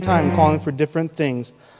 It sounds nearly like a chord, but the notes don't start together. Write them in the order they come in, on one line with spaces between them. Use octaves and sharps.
F#3 G2 F3